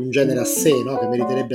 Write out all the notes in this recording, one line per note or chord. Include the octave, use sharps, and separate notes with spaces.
D#3 C4 D4 D#4
D4 E4 C#5
F#3 B3 C4 A4
C#4 C#6
B4 F#5
A3 C#5 D5 F#5 C6